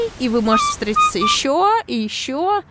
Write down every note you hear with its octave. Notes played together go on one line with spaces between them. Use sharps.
D#6
D6
D#6
D6